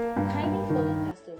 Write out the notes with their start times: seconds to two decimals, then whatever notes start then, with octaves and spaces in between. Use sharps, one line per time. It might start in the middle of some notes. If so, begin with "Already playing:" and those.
Already playing: A#3
0.16 G2
0.43 G2
0.70 D#3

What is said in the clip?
Kindly follow Pastor